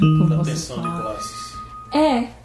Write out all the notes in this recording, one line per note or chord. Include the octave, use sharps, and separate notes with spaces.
D#3
D#6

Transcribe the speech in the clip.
como posso falar? É,